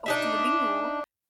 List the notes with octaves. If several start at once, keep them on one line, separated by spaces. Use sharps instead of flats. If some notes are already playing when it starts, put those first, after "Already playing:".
D4 D#4 E5